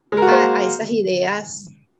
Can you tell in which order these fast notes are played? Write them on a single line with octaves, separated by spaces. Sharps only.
G#3 A#4 F#4 A#3 C5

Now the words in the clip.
a, a esas ideas